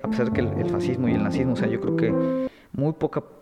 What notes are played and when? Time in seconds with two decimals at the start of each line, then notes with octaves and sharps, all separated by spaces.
0.06 A3
0.32 G1
0.56 F3
0.82 G2
1.07 F2
1.33 F2
1.58 G3
1.84 E3
2.09 C4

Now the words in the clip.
a pesar de que el, fascismo y el nazismo, o sea, yo creo que muy, poca,